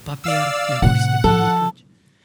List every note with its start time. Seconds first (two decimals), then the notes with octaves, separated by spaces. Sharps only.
0.24 D5 F5 E6
0.82 A2 C3 D#3 F#5
1.24 F3 A4